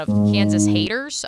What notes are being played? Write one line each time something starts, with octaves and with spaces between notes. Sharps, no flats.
G#2